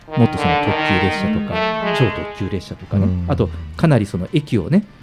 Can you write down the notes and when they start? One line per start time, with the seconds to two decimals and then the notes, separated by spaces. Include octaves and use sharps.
0.09 D#3
0.37 D3
0.65 D#3
1.52 A3
1.81 G#3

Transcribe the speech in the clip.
もっとその特急列車とか、うん超特急列車とかね、うん。あとかなりその駅をね